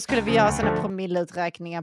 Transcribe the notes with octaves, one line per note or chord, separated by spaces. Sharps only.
C#2
C#3 F3
D2
D3 F3 A3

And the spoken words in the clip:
skulle vi göra sådana promilleuträkningar